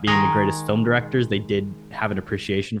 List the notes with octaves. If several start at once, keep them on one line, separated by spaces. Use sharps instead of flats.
D#3 G#3 G#4 D#5 G#5 A#5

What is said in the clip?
being the greatest film directors. They did have an appreciation